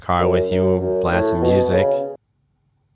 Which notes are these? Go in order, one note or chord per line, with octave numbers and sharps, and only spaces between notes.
F#2
F#2
F#2
A2
B2
C#3